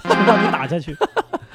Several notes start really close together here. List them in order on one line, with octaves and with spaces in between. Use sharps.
F3 C4 G4 G#3